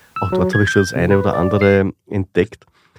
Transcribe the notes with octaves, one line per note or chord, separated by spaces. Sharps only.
E6
F#3
G#6
G6
C3
B4
D5
C7